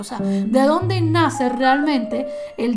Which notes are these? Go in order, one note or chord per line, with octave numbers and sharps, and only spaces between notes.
G3
A3
A2
G#5
F#6
D#5
D5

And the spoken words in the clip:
O sea, de dónde nace realmente el